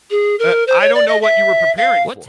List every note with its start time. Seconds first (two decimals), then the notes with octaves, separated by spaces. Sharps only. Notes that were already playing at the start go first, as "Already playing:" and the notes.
0.11 G#4
0.39 A#4
0.67 C5
0.80 C#5
0.95 D5
1.08 D#5
1.22 E5
1.77 F5